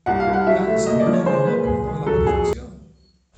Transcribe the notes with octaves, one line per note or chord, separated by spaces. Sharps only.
C2 F#5
F5
C2
F#5
F#3 E5
A3
D#2 D#5
D5
F3
C#5
G#3 C5
A#2 B4
G#3 G#4
G#3
F#3 A4
F2 G#4